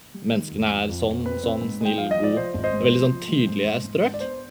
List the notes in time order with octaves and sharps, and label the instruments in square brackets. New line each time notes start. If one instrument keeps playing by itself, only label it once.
[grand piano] G3
D#3
F2
F2
F2
F2
C4 B4
C4
G#2
G#3 G5
F3 F5
D#5
F3
D5
F3 C5
G#1
C5 D#5
G#3
F3
F3
G#3
G#2
G#2
G#2
D4
D5
B3 C5